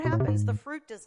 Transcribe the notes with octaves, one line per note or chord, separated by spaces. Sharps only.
B2
A2
C3
G#2